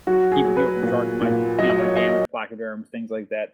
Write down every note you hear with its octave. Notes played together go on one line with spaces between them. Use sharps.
F#3 F#4
G#4
F#3
B4
A#2
A#2
F#3 D#5
D#5
C#5
F#3 D#5